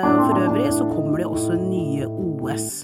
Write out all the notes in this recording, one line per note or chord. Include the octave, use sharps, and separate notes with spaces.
A2 D4
C4
A2
D4
A2 D4
A2
A2 D#4
A2
A2
A2
A2
A2
A2
A2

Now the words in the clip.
for øvrig, så kommer det også nye OS.